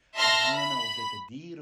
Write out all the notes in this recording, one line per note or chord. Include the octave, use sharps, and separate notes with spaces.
E5 A5 C6 F6 A#6
B5